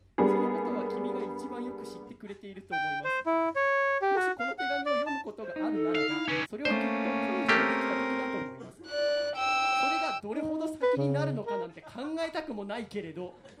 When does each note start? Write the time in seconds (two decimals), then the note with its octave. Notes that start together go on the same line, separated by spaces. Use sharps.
0.18 G3 A#3 B3 D4 G#4
2.72 G5
3.04 C5
3.26 E4
3.56 C#5
4.02 G4
4.16 F#4
4.39 F5
4.59 F#5
4.86 D5
5.06 A5
5.41 C5
5.56 D#4
5.73 A4
5.95 F5
6.09 E4
6.28 D3 C#4 B4
6.65 A3 A#3 C#4 C5
7.49 A3 A#3 C4 G4 A#4
8.86 D5 F#6
9.36 G5 E6
10.35 D#4
10.83 B4
10.97 C#3
11.47 A#4